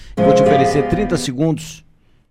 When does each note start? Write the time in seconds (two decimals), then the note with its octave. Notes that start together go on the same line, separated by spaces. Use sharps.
0.17 C3 F3 G#3 C#4
0.46 B3 G4 G#4 D5 D#5 F5